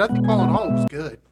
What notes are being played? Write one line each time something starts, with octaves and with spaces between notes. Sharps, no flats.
B2 G#3 B3 F#5
G#5
F#5
E5
B2 G#3 B3